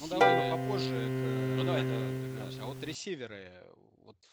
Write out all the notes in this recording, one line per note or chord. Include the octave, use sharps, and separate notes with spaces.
C3 G4 B4 F5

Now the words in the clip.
Ну, давай мы попозже к ну, давай, это, вернемся. Да. А вот ресиверы, вот,